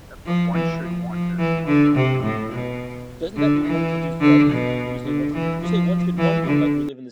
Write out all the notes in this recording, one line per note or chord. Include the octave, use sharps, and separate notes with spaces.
F3
E3
F3
F3
E3
D3
C3
A2
B2
D3
E3
D3
B2
D3
E3
F3
E3
D3